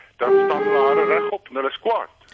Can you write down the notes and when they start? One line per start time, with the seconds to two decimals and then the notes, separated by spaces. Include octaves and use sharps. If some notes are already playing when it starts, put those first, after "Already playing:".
0.24 G4
0.61 G#4